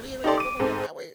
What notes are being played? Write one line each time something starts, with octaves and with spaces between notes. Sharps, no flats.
D#4 G4 A4 D5 C6
D6 D#7
G#2 C4 A4